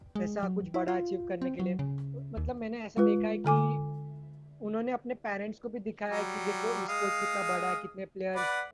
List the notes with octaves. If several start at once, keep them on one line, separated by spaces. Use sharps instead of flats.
G#3
F#3
E4
F4
C4
F#3
C#3
D#2
G#3 F4 B4
D3 A4 G#5 D6
F#3 G3
G#3 F5 D#6
B4 D5 F#5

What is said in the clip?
ऐसा कुछ बड़ा अचीव करने के लिए। मतलब मैंने ऐसा देखा है कि उन्होंने अपने पेरेंट्स को भी दिखाया है कि देखो ई स्पोर्ट कितना बड़ा है कितने प्लेयर्स